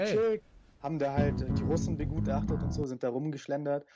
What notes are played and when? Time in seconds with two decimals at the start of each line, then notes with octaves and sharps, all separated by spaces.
1.17 D1 C2 G2 B2
1.48 G1 F2 A2 C#3
2.00 F1
2.17 A1 G#2
2.47 D#1 B1 E2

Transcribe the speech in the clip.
gechillt, haben da halt die Russen begutachtet und so, sind da rumgeschlendert.